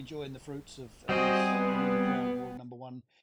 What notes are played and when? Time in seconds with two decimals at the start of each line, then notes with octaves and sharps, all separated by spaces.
1.09 G3 C4 F#4 G#4 C5 D#5
1.52 B3